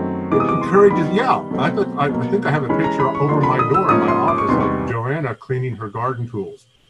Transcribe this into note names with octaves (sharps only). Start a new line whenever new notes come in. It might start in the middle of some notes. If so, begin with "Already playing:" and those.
Already playing: F#2 D#3 F#3 A3 C4
C3 E3 G#3 B3 D6
D#6
D6
C6
D#3 G3 B3 B5
B2 F#3 A3 C4
B2 F#3 A#3
E3 G#3 C#4 B5
A#5
B5
C#6
D3 F3 A#3 D4 C6
B5
D#6
E6
G#2 F3 A#3 C#4 F4 D#6
C6
D6
C#6
E2 C3 D#3 G3 B3 C6
C#6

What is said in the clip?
It encourages, yeah. I, thought, I, I think I have a picture over my door in my office of Joanna cleaning her garden tools